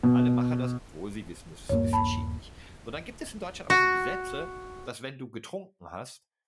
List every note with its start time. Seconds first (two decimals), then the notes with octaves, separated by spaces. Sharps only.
0.03 B2
1.69 D#1 G2 A#3 C#5
1.93 A5 B5
3.70 F#4